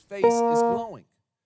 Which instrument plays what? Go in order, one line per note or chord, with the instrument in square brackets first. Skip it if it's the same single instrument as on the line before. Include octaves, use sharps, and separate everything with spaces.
[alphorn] A#3 [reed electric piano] A#4